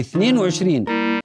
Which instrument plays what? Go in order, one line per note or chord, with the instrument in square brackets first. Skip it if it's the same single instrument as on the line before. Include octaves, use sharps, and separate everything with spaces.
[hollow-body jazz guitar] D#3 F3
[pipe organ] G3 [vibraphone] A#3 E4 [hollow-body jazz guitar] A#4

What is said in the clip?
22